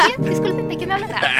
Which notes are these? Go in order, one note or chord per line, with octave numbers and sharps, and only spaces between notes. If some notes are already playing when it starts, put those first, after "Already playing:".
C3 D#3 G3 A#3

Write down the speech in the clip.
¿Quién? Disculpen, ¿de quién hablan?